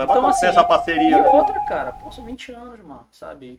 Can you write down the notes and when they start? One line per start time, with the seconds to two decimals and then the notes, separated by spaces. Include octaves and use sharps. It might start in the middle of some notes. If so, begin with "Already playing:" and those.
0.08 G5
0.23 F#5
0.38 F5
0.97 F#5
1.12 G5
1.26 G#5
1.41 G#5